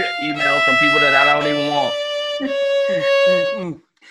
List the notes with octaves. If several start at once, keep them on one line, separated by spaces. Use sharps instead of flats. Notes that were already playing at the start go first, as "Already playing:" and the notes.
Already playing: F5
E5
D5
C#5
C#5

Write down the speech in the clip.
emails from people that I don't even want. Mm-mm.